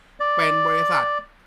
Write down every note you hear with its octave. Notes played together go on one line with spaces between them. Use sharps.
D5